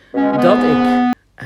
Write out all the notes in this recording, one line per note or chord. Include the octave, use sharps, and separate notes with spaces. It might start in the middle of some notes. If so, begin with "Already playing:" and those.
B2 G#3 C#4
C#4
B3
G#2